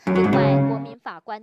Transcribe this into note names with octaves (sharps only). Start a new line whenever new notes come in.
F#2
F#3
G#2
C#3